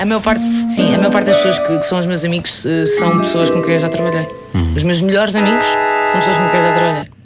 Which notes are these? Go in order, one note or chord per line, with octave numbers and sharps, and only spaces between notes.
A#3
G#3 B3 D4 G6
D5 E5 F#5 D6 D#6
G#4
F#3 G#3 D4 F4 D6 E6
G4 D#5 E5
C4 D4 E4 G4 A#4 B4
C5 E5
A4 B4 C6
D#4 G#4 B4 E5 A5 A#5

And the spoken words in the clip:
a maior parte, sim, a maior parte das pessoas que, que são os meus amigos eh, são pessoas com quem eu já trabalhei. Uhum. Os meus melhores amigos são pessoas com quem eu já trabalhei.